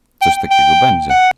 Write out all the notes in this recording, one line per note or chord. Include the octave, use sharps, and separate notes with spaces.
G5
G5
F#5